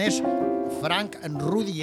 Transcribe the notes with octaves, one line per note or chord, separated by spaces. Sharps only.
C4 E4
C#4 F4
E4 G4
F4
E4 G4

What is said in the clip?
es Frank Rudy,